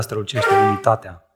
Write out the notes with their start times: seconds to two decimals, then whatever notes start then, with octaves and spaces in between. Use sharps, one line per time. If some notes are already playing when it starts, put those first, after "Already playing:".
0.35 D#5
0.42 A#4
0.48 G4